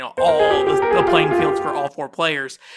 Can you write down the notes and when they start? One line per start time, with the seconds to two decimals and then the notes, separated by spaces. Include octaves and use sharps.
0.18 C5
0.28 A#4
0.39 G#4
0.51 G4
0.67 G4
0.82 A#4
0.91 G#4
0.99 G4
1.07 F4
1.15 G4
1.24 G#4
1.31 F4
1.39 G4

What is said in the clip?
know all the, the playing fields for all four players.